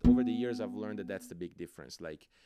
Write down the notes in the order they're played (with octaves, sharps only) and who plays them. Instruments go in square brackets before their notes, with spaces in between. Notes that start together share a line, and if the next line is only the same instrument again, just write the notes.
[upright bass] B3